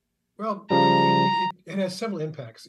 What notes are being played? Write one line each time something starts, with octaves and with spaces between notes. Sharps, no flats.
C#3 F3 G3 A#5